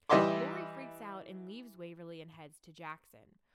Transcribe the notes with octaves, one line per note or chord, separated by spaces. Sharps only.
E3 G3 D#5 E5 C6 D6